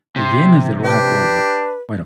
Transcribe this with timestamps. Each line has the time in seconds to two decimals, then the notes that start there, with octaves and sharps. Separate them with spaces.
0.16 C3 C6
0.83 D4 G4 B4